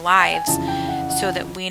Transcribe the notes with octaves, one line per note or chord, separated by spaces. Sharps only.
G5
G#5
F2 C#3 E3 A5
G5
F#5
F#5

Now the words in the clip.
lives so that we